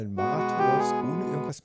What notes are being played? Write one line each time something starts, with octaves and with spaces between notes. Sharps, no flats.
B2 G#3 B3 F#4
F#4
G4
G#4